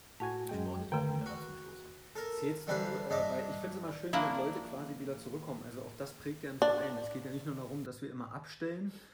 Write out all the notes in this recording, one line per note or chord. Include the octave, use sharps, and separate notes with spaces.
A2 F#4 G#5 A5
F#2 G#3 G5
D3 D#3 A3 G5
F#4
A4 A#4
D3 E3 G3 D4 B4 C5
G2 D4 D#5 E5 D6
F3 A#3 D4 E4
D4